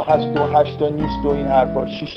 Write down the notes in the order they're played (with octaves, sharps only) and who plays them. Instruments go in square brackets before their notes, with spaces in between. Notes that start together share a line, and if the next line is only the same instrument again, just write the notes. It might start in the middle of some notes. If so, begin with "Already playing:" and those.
[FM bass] C3 [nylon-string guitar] D#3 A#3 [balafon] F#5
[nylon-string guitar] F2 [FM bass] C3 [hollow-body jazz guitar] G4 [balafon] A4
[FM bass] A#1 [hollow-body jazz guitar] G#2 C#4 A#5
[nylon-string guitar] E3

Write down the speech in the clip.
هست و هشتا نیست و این حرفا شش